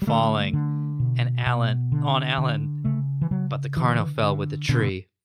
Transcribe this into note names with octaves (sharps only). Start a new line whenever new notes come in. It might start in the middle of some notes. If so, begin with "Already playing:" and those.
G3
D3 A3
D3
B2
B2
D3
D3
C#3 A3
E3
C#3 F#3
D3 E3
D3
B2 D3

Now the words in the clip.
falling, and Alan on Alan. But the Carno fell with the tree.